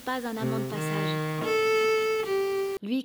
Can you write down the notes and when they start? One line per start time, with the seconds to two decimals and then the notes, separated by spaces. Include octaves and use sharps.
0.40 C3
0.74 D#3
1.45 A4
2.26 G4